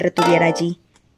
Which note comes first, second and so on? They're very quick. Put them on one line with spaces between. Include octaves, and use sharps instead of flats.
A4 A#3 D4 C4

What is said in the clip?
retuviera allí.